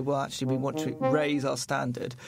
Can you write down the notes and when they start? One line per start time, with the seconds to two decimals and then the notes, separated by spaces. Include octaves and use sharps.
0.45 C3
0.74 D#3
1.01 C4